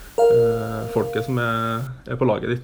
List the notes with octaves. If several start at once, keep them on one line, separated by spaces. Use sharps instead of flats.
A#4 F5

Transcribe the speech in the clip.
eh, folket som er, er, på laget ditt.